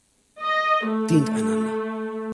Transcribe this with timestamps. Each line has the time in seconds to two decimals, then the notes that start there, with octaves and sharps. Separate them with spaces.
0.42 D#5
0.87 A3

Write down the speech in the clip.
Dient einander